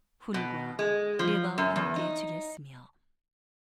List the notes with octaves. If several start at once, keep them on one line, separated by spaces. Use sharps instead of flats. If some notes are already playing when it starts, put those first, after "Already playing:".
B2
G#3
F3
F#2
E2
D#4